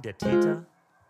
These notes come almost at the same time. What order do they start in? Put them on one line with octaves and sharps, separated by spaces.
G#3 C5 G#4 F4